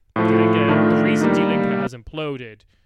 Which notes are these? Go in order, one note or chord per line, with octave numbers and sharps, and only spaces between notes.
A2 F3 A3
D#3 A3 D4 F4 A#4
G3 A#3 D#4